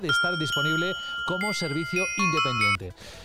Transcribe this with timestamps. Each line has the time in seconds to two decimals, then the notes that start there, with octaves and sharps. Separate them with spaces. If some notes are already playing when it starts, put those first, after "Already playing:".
0.09 F6
0.52 F#7
1.41 C7
1.96 D#7
2.19 C#6
2.37 E6
2.61 C#7